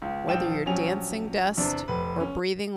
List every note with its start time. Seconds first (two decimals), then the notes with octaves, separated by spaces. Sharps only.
0.02 C#2
0.29 A#1 G5 E7
0.66 A#1 F#3 C#4 G4 G#5 F7
1.57 E2 C3 D4
1.88 F1 B4
2.20 C#4